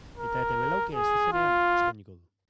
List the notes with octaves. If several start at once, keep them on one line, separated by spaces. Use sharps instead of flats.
A#4
G#4
F4